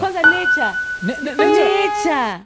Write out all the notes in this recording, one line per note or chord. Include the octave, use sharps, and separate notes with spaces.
F#6
G#4